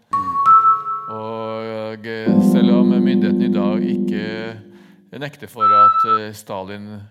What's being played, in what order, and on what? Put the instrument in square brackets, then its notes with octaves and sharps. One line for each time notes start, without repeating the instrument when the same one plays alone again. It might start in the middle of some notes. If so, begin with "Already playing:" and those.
[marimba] C#6
E6
[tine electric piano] F3 G3 G#3 B3 D4 F4
[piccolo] E6